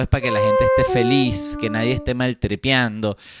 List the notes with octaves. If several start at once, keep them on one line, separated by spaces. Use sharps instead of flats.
C5
F#4
D4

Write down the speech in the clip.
es para que la gente esté feliz, que nadie esté maltripeando.